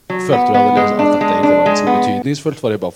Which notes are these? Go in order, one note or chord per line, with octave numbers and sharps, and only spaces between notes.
F#3
B3
B3
G#3
D4
G#3
D4
G#3
B3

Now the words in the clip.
Følte du at, det, liksom- at dette egentlig var ganske betydningsfullt Var det bare å